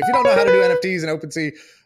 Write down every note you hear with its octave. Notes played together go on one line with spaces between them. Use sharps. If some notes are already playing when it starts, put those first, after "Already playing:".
F#5
B5
C#5
A#4
B4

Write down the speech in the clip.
If you don't know how to do NFTs and OpenSea,